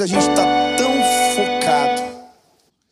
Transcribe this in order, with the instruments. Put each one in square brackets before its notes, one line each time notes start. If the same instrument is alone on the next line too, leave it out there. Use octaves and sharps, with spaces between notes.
[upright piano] D2 D4 [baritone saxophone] B3 [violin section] F#5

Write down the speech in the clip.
a gente está tão focado